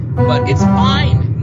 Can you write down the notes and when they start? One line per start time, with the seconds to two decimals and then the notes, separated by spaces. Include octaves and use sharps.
0.17 E2 C3 B3
0.59 G3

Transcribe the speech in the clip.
but it's fine.